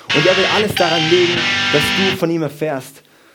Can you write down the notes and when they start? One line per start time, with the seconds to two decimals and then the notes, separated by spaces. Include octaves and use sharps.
0.11 F#3 A#3
0.77 B1 G5
1.38 B2 G3